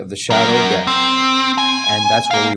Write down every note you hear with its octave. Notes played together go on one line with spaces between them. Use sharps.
F#3 A#4
C4
G#5
A#4 F5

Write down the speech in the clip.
of the shadow of death, and that's where we